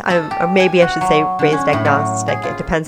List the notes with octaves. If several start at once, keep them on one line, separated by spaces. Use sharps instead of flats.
A4
G4
G#5
F#4
F#3
D3
C#4
A2
F#3
G#4
F4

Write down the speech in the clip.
I'm, or maybe I should say raised agnostic. It depends